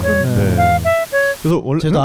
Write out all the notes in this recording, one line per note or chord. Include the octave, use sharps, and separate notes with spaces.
C#5
F5
E5
C#5